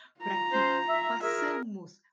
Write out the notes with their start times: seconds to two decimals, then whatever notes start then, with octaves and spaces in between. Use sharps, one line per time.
0.21 F4 A#5
0.52 C#4 C5
0.89 E5
1.23 F4 G#4 A#4 E5